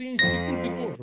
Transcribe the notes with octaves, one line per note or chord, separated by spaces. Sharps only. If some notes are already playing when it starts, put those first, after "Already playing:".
F2 A#6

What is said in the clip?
и институты тоже.